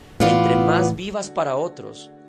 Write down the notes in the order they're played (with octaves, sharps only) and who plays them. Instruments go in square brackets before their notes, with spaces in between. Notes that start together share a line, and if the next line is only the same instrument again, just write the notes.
[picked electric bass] A2 E3 [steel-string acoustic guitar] B3 F4 D5